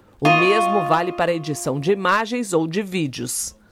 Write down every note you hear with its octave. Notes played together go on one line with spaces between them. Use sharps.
F4 D#5 C#6